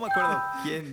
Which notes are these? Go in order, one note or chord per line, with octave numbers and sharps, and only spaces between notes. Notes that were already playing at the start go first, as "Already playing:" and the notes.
G5 B5 D#6 E6 G6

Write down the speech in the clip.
me acuerdo quién.